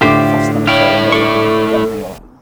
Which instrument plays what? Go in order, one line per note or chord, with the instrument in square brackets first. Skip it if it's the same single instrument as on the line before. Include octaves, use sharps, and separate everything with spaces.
[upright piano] A2 D3 D6 [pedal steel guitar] F4 G4 C5 [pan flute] E5
[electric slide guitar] A3 E4 [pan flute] C#5 [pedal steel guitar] F5 G5
[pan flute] A4 [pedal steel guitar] D5 C#6